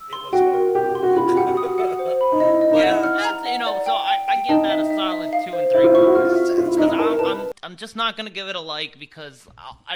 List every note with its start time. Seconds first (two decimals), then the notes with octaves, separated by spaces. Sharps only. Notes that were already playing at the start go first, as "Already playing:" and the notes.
Already playing: E6
0.13 C6
0.33 F#4 G5
0.54 A#4
0.75 G4 G5
0.89 G4
0.95 C6
1.03 F#4
1.17 F4 B5
1.26 F#4
1.36 G4 F#5
1.47 F#4
1.57 D#6
1.78 F#5
1.99 C5
2.21 B5
2.32 D#4
2.40 E4 D#5
2.61 D#5
2.71 D#4
2.83 E4 F#5
3.03 F6
3.25 A#5
3.46 F#5
3.66 D5
3.86 G5
4.08 G5
4.28 G5
4.49 D#4 A5
4.70 E5
4.90 E5
5.12 E5
5.33 F5
5.53 C5
5.74 E4 C5
5.84 F4
5.94 E4 C#6
6.07 F#4
6.15 F4 F6
6.36 E5
6.57 F4 E5
6.67 E4
6.77 D#4 E5
6.88 E4
6.99 A#4 A5
7.19 B4 A5